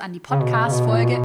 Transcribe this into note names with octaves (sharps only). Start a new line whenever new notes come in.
C#3
B2
C#3
B2
A#2
B2